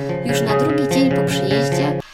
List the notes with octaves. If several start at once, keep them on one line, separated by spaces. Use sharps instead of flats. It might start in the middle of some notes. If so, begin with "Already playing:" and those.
Already playing: C#3
F3
C#3
C#3 G#4
C#3
F3
C#3
C#3
C#3
F3